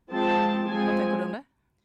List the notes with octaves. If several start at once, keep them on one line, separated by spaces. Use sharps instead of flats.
F3 G#3 C4 A5
F3 G#3 C4 G#5